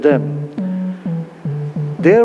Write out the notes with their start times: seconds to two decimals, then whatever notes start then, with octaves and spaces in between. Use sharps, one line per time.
0.11 D3
0.58 F#3
1.06 E3
1.45 C#3
1.52 D3
1.76 D3
1.99 E3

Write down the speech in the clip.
them. Their